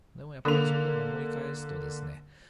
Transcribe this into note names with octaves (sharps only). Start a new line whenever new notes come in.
D3 A#3 F7